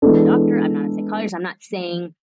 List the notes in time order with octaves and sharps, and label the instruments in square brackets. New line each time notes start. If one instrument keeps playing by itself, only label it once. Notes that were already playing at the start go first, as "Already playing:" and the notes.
[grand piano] E3 G#3 B3 D4 A4